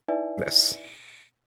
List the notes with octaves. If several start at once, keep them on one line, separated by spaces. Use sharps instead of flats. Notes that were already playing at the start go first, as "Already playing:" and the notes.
D#4 E4 B4 D5 E5 G#5